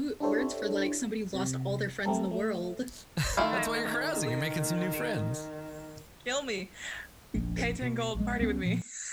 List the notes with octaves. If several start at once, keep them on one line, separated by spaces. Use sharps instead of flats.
D4 E4 G4 A4 C5 C#5
C3
A3 C4 G4 A4 A#4
A3
D#3 A3 E4 F4
F1 A#1
B2
A#1 G#3
C#2 C#3 B3 C#4
A#2 F3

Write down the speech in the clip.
words for like somebody who lost all their friends in the world. That's why you're carousing. You're making some new friends. Kill me. Pay ten gold. Party with me,